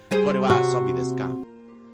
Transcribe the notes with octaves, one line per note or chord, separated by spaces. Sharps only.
G3 G#4 C5
C3 F#4